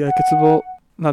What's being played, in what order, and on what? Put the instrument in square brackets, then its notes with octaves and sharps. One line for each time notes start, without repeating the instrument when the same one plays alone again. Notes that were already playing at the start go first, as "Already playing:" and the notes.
[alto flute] F#5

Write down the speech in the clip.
Ja keď som bol na